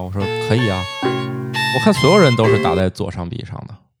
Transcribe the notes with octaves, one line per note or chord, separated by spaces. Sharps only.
A#2 A4
C#5 A5
A2 C3 C#4 F#4 A#4
A5 A#6
C3 C6
D2 A3 A#3 D4 G4 C5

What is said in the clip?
我说可以啊。我看所有人都是打在左上臂上的，